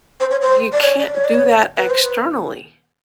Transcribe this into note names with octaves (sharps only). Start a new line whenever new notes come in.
C5
C#5
C5
D5
C#5
D5
C#5
D5
C#5
B4
C5
B4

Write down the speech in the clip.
you can't do that externally.